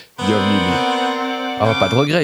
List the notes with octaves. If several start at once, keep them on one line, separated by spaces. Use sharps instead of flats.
B3 C4 A#4 C5 D5 F#5
C#3 D6